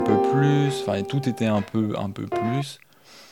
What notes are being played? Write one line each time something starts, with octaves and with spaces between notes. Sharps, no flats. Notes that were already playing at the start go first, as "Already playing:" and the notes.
Already playing: A#3 C4 F4
G4
F4